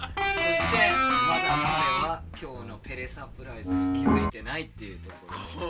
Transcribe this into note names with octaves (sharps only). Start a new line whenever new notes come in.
G4
E4
E2
F4
C4
B3
F#4
D3
D#3
F#3
F#2
E2 G#3 C6